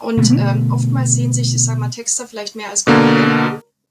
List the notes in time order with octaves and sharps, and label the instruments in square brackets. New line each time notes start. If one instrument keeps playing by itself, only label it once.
[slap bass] B2 D3 A3
[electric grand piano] B2 D3 A#3